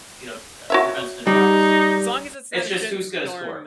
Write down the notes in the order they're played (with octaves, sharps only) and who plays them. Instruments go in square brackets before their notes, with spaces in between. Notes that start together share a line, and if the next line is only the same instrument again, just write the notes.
[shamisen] F#4 C#5 E5
[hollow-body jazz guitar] G3 [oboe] D#4